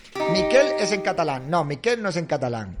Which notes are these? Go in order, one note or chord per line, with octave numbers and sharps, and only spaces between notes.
D#4 G4